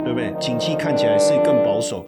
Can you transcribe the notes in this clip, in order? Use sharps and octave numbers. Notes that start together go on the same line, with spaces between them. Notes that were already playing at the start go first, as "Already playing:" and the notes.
Already playing: D2 C3 F3 D#4
D2 D3 D#3 F3 D#4
G2 D3 D#3 D4
G2 D3 F3